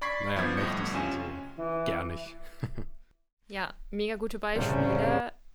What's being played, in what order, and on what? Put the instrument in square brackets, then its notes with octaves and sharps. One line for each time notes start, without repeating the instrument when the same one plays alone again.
[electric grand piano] D5 B5 C#6 G#6 B6 C7
G1 F3 B3 G6 G#6
G1 C2 A2 D#5 C#7
C3 C#4 F4 G#5 E7
[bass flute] E3
[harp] C2 A2 [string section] C#3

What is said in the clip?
naja, mächtig sind, so gernig. ja, mega gute Beispiele.